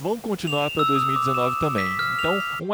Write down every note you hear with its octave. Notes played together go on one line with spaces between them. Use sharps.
F7
E7
E6
D#6
D6
E7
B6
F6
F7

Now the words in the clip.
vão continuar para 2019 também. Então, um